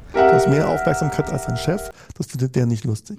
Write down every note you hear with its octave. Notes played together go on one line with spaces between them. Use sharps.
G4 A#4 E5 F#5